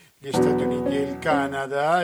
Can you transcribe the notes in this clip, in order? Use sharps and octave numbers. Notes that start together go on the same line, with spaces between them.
E2 B2 F#3 B3 D4
B3
C#4
C#4